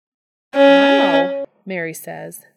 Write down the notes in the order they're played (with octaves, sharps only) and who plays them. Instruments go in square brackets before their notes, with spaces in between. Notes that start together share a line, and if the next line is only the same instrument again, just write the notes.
[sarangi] C#4